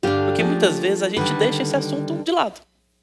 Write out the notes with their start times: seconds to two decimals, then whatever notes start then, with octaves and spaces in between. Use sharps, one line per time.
0.03 G2 D3 D4 G4 F5
0.39 F3 G#3 A3
1.17 D3 D#3 G3 B4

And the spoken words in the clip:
porque muitas vezes a gente deixa esse assunto de lado.